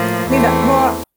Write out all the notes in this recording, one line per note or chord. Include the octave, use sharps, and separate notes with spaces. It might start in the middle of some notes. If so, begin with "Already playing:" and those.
Already playing: A2 F3 A#3
E2 E3 A3 C4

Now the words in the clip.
Linda, vad